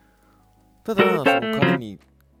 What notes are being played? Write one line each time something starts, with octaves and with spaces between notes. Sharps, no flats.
G#3 F#4 A4 A#4
C#4 A4 C5 C#5 F5 G5
A3
C#3 F3 F#3 C4